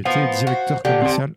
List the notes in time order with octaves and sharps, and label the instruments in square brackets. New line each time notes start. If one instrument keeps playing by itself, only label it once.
[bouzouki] B3 [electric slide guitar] C5 F5
[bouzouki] F#4
[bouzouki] D3 [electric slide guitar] G4
[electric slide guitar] C4 G4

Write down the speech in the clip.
étais directeur commercial